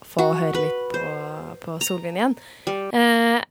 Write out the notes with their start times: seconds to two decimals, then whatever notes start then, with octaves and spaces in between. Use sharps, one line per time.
0.18 F#4
0.55 B4
0.94 C5
1.81 A#5
2.67 G3